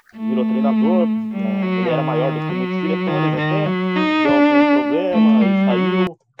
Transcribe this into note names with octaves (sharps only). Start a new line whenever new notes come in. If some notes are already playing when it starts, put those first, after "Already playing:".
A3
G3
F#3
D#3
F#3
D#3
D#3
F#3
D#4
D4
A3
G3
F#3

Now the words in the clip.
virou treinador, é, ele era maior do que muitos diretores, até deu algum problema e saiu.